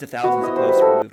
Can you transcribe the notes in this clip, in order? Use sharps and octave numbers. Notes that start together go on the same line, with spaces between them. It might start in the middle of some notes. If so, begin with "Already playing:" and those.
B3 F#4
E4 D#5
G3 C5
B4
E4
A4